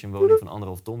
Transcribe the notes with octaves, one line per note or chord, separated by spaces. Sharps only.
G4
A4